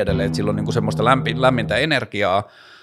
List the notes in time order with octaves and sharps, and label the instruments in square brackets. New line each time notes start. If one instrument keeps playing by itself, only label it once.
[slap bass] D#2 B3